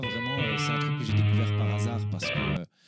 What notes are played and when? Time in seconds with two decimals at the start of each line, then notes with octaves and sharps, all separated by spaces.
0.03 B4
0.38 D3
1.09 G#2
2.23 C5 D5
2.35 D2